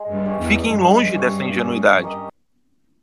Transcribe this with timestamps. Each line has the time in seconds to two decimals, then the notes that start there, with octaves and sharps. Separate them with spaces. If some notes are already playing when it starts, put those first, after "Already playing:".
Already playing: G#3
0.10 G2
0.25 C#4 G4 C#5
0.39 E2
0.69 G2 G#3
1.14 C#4 G4 C#5
1.58 C#4
2.03 G4 A#4 D#5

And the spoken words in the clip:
Fiquem longe dessa ingenuidade.